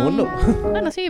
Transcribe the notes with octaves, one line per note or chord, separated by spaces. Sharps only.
E3 F#4
G#4
G#3 D#4 G#4